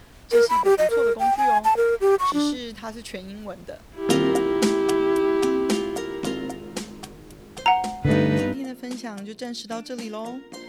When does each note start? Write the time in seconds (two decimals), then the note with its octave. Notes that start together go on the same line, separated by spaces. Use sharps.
0.32 A#4
0.50 B5
0.65 G4
0.78 D#5
0.90 A#4
1.19 G5
1.37 G#5
1.65 A5
1.77 A#4
2.01 G4
2.19 C#6
2.34 D4
3.97 E4 G4
7.66 F#5 A#5
8.05 G2 D3 A3 D#4 B4